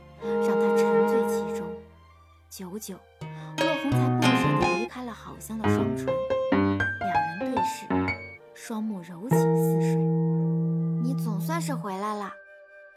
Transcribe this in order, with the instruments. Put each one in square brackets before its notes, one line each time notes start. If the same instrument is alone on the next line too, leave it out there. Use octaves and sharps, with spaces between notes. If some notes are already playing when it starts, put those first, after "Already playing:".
[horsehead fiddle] G#3 A#4
[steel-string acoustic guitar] D#3
[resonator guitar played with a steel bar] D#4 C#5
[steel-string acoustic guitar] B2
[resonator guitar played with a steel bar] F3 G#3 C4
[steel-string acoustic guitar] D3
F4 G5 G#5
[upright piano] G#2
C3
C5
C5
G2
G6
F5
G#5
C4
A5
F#2
C#7
[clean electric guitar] E3 A#4